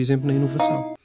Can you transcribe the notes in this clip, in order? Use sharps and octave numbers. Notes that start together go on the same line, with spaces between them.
B2 E4
D#4 F5